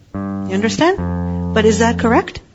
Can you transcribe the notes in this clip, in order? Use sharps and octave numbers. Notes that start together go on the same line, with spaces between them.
G2
F2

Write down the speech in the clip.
You understand? But is that correct?